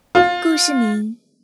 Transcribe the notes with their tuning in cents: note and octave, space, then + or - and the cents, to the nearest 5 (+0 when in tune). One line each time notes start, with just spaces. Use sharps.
F4 +15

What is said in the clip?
故事名